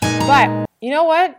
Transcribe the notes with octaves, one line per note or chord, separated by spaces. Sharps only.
A#2 G#3 B3 D#4 G#5
A#5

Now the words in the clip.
But you know what?